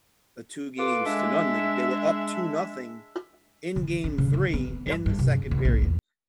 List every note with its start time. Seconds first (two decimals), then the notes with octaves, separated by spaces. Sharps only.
0.79 F4 A4 B4 C6 D6
1.06 G#3 D4 E5
3.76 D3
4.04 C#4
4.18 C#3
4.34 D3
4.53 B3
4.86 G2
5.06 G2
5.19 C3
5.31 C#3
5.51 C#2
5.65 A#1
5.82 E2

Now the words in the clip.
a two games to none lead, they were up two nothing in game three in the second period.